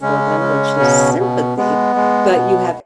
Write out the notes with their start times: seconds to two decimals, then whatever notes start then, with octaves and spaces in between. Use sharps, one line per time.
0.02 C#3 G#3 C#4
0.41 G#3
0.80 B2
1.18 B2
1.57 G#3 B3
1.96 G#3
2.35 B2